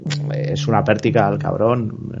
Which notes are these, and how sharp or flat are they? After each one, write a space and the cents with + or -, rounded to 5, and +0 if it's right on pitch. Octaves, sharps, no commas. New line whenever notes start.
D3 -20
D3 +20